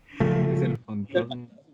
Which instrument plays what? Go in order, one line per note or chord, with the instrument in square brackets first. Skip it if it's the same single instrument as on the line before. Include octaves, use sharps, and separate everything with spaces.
[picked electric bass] C#3 F3 A3